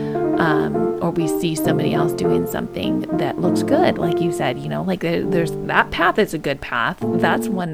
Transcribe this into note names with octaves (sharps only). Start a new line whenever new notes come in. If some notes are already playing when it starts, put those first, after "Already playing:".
Already playing: D3 A3
F4
D#4
F4
D#4 G4
F4 A4
D#4 G4
D#4
C3 F3 A3 F4
F4
F4 A4
D#4
D#4
F4
A2 F3 A3 D#4
D#4
F4
F4
D3 G3
A#2 A3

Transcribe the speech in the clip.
Um, or we see somebody else doing something that looks good, like you said, you know, like there, there's that path is a good path. That's one